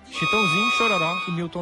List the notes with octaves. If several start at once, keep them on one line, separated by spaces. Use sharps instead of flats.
C#6 D#6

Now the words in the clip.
Chitãozinho, Chororó e Milton